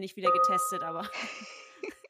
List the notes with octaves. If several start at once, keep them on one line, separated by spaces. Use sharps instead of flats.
C5 D#6